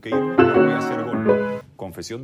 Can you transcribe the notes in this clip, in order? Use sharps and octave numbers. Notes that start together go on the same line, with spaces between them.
C4 G#4 C5
C3 F4 A4 E6 F#6 E7
D#3 A#3 C#4 F#4
A2
G#3 B4